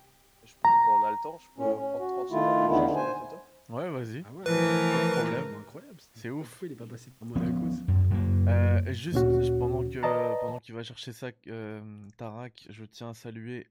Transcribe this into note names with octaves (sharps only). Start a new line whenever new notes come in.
A#5
A2 C#4
C#4
F#4
D#3 A3 E4 F4
E2 D3 D#3 A3 B3 E4
C5 G#5
A2 E3 F3 A#4 B4
F3 B3 C#4
F#2
F#2 F#3 A#3
D2 A#2 C#4 F#4
B4 D5 D#5 A5 A#5